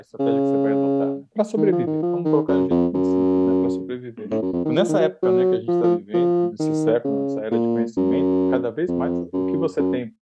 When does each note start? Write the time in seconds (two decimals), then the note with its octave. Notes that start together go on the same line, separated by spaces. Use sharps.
0.19 C#3
1.57 D#3
1.72 F3
1.87 D#3
2.03 F3
2.25 D#3
2.48 F#2
2.70 F2
2.94 F#2
4.31 A2
4.42 F#2
4.53 F2
4.65 D#3
4.77 F3
4.89 D#3
4.99 F#3
5.23 F#3
5.68 F3
5.83 F3
6.14 F3
6.59 D#3
7.04 C#3
7.51 A#2
7.97 F#2
8.88 F2
9.33 F#2
9.79 F#2